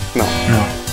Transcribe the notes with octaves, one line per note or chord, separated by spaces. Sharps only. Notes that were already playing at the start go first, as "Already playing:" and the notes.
F#2 G#3 A#3 B3 D4 F4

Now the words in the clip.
Não.